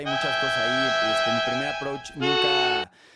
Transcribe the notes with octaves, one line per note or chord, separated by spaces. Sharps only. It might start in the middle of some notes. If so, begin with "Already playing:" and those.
E5 G5 G#5
F#4 A4 F#5